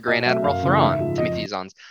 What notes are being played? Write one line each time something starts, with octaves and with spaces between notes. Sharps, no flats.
B2 D#5
F#3 A3 E5
F#2 F5
C#3 E3 A3
G#2 E5
F3 G#3
F2 D#5